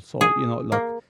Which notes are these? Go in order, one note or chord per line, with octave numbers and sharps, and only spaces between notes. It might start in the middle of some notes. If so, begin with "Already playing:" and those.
G#4
A#3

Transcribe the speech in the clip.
So you know, look,